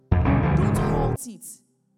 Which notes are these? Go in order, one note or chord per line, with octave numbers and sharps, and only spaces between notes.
F2
B1 D3 G3 C#4
D2 D3 E3 F3
G#2 C#3
D#1